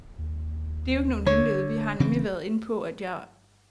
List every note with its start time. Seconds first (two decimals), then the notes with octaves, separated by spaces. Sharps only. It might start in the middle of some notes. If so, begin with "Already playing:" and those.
0.19 D#2
1.26 D3 C#5
2.00 C#3 E3 C4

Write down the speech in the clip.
det er jo ikke nogen hemmelighed. Vi har nemlig været inde på, at jeg